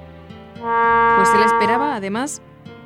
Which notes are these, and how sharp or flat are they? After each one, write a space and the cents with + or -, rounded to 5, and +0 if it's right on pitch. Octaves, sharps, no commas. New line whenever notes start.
A#3 -15